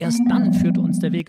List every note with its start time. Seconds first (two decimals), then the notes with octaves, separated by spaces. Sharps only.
0.04 A#3
0.15 B3
0.26 G3
0.37 F3